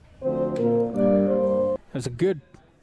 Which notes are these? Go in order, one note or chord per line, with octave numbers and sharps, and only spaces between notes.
D2 D3 F3 C4 C5
A#2 A#3 A#4
G2 G3 A#3 D5
G2 G3 A#3 C5